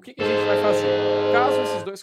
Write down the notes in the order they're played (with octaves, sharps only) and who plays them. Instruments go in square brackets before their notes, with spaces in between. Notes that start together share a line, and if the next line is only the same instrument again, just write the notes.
[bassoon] G#2 [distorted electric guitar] A4 C5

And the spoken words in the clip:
que, que a gente vai fazer? Caso esses dois